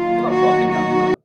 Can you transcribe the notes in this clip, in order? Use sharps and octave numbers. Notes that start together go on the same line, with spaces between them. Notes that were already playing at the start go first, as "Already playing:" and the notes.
Already playing: D#3 F#3 A#3 D#4 F4
F#4
F#4